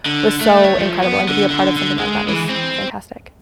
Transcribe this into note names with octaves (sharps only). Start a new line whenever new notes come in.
D3
A3
C#5
F3
B3
D3
D3
D3
G#3
E3
C4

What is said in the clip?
was so incredible. And to be a part of something like that was fantastic.